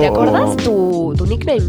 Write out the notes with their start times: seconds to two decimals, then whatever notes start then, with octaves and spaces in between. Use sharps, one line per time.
0.20 D#4
0.30 C4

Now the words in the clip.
¿Te o- acordás tu, tu nickname?